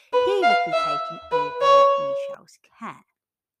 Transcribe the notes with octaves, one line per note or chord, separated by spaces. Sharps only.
B4
F5
E5
B4
C#5